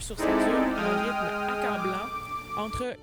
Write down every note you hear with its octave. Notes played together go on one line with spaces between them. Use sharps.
G#3 C4 D#4 E4 A4 D5
G#3 G5 D#6 F6
D6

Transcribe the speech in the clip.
sur Saturne à un rythme accablant entre